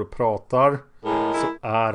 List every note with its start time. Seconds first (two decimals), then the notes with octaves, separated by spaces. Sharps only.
1.05 A2 G#3 G#4 A#4
1.34 E4